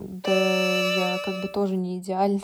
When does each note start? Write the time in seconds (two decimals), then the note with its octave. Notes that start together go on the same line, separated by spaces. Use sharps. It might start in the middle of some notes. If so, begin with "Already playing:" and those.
0.25 D5 E6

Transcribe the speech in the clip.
да я как бы тоже не идеальна.